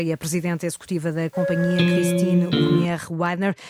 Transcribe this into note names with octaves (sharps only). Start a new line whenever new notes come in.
C#5
F3
D#2 D3 F4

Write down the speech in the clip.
e a presidente executiva da companhia, Christine Urmier Weidner,